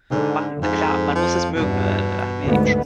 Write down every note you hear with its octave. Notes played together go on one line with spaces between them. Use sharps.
G#2 D3
F2 G#2
F3
E2 G2 B2
D2 G#2 B3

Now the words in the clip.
machen. Klar, man muss es mögen, ne? hat mir eben schon